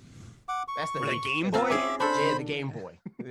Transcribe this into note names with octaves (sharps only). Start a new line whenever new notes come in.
F#5 D6
C#6
A#3 C4 F4 A#5
C#4 G#4 E5 D6
D4 A4 C5 B5